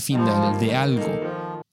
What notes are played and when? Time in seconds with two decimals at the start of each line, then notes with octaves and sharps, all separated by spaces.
0.10 D#3
0.15 G2 F3
0.42 D#3 A#3
0.69 D#3
0.96 A#3 D#4 A4
1.22 D#3 F3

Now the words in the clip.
final de algo.